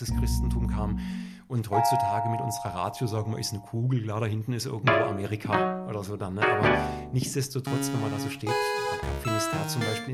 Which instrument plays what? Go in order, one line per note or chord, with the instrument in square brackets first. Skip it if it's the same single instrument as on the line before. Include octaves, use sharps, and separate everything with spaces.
[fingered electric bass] B1 A#2 [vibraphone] F#3 A#3
[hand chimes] F5 G#5 A#5
[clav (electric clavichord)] E4 F4 G#4 C#5 D5 E5
F#3 D#4
D#4 F#4 G#4 A#4 D5
D2 B2 G4 D5 F#5 G#5
[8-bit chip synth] C#3
G#4 B4 G#5
C#2
E4 E6
D#3
A#3 A6 C7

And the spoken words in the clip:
das Christentum kam. Und heutzutage mit unserer Ratio sagen wir, ist eine Kugel, klar, da hinten ist irgendwo Amerika oder so dann. Ne? Aber nichtsdestotrotz, wenn man da so steht, am Cap Finisterre zum Beispiel